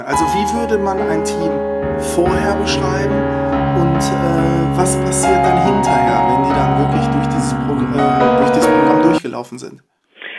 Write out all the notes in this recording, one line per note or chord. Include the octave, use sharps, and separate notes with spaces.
D#2 G#5 B5
C#4
G#3
C#4
D#2
D#2
C#3
C#4
C#2
C#2
C#2
F#3
C#2 F5 G#5
D#5 F#5
B2 F#5 A#5
F5 G#5
F#3 F#5 A#5
C#2 D#5 F#5
A#3
B2
B2
D#5 F#5
A#3 B4 D#5
B4
D#4 A#4 C#5